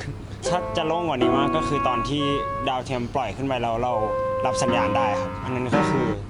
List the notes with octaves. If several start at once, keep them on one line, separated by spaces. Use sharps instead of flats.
A3 C5
B3 C#4 E4 F#4
C#4
C#5
C5
F#2
D#3 F#3 G3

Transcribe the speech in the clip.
ถ้าจะโล่งกว่านี้มากก็คือตอนที่ดาวเทียมปล่อยขึ้นไปแล้วเรารับสัญญาณได้ครับ อันนั้นก็คือ